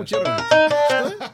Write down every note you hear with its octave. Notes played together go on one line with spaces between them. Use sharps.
C#5
E4
A#4
D#4
D4
C4